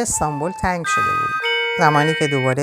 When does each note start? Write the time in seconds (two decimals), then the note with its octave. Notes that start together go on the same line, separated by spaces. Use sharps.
0.12 A5
0.84 D#6 G6 B6 D#7
1.42 A#4 G6 C#7 F#7
1.95 A#6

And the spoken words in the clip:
استانبول تنگ شده بود. زمانی که دوباره